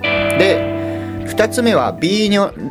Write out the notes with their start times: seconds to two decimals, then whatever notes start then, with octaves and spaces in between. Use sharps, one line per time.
0.04 G2 E4 D5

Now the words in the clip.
で、二つ目はビーニョ、